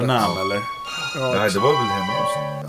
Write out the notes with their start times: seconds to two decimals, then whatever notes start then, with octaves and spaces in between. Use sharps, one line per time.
0.17 C#6
0.85 D#6 F6
1.58 G5 B5 C#6
2.08 C#5 D5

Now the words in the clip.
NAM eller? Ja, Nej, det var väl hemma hos honom.